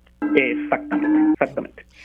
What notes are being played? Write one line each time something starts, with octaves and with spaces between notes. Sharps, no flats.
D4
D4
D#4
C#4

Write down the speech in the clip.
Exactamente, exactamente.